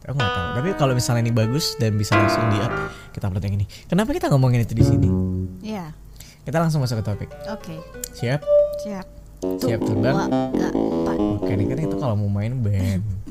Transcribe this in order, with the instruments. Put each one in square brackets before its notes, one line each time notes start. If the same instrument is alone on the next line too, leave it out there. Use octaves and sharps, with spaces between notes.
[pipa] B3
[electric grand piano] D#4
A4
[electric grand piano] G2 A#2 [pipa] E4 F4
[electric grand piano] G#1 G4 F6
[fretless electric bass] D2 A#2 C#3
F#2
[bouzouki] F3
G4
C3
D3
G#4
A2
C5
B3
F#5
D5
D#5
[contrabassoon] F#2
F2
G#1
C2
C3
F1
A1
E2
G#2
F#2
A#1
G2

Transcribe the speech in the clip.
Aku nggak tahu. Tapi kalau misalnya ini bagus dan bisa langsung di up, kita upload yang ini. Kenapa kita ngomongin itu di sini? Iya Kita langsung masuk ke topik. Oke Siap? Siap Siap terbang? Dua, tiga, empat Bukan kan itu kalau mau main band.